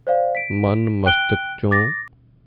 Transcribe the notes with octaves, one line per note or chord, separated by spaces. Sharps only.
C5 D5 F5
B6 D7
G5 F#6 D7 G7
D6 A6 A#6